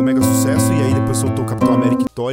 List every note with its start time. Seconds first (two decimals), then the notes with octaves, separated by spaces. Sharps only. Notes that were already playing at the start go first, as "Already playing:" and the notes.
Already playing: C4
0.21 A2
0.56 A2
0.91 A2
1.26 A2
1.61 B2 C4